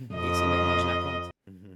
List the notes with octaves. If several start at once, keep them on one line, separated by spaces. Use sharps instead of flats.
F2 D#5